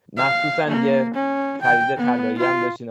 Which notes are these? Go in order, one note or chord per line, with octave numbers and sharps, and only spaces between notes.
F5
A#3
C#4
G5
B3
F4